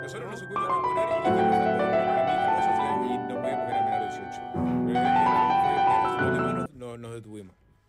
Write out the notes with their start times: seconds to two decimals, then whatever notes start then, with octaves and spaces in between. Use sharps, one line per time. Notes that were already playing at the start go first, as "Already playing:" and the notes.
Already playing: C3 C4 E4 G6
0.56 D6
0.69 C6
0.84 B5
0.97 E5
1.11 E5
1.24 A2 F#3 A3 C4 E4 F#5
1.38 G5
1.52 F#5
1.66 E5
1.79 D5
1.93 E5
2.07 G5
2.17 E5
2.27 F#5
2.38 G5
2.48 A5
2.58 G5
2.68 A5
2.79 B5
2.89 B2 G3 D4 A5
3.10 F#5
3.35 D5
3.44 E5
3.52 F#5
3.58 E5
3.72 G5
3.92 F#5
4.54 E2 B2 F#3
4.95 F#5
5.05 G5
5.16 A5
5.26 B5
5.36 A5
5.50 G5
5.64 F#5
5.77 G5
5.87 B5
5.91 A5
6.05 E6
6.18 E2 C3 F#3 A3 F#6
6.39 E6